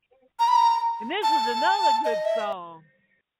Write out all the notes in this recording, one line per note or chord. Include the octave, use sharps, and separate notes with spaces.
A#5
B5
A#5
A5
D#5
E5